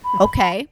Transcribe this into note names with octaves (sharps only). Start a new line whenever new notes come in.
B5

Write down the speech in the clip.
Okay?